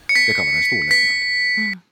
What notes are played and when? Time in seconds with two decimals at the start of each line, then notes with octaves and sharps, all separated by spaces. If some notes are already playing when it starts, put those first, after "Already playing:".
0.09 C#7
0.15 B6
0.91 B6